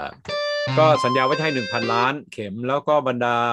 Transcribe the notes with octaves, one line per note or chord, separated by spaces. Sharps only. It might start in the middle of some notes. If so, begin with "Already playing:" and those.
D5
C3
C6
C5
G4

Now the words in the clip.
ก็สัญญาว่าจะให้หนึ่งพันล้านเข็ม แล้วก็บรรดา